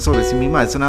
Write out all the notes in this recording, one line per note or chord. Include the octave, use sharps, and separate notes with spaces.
F#4 B4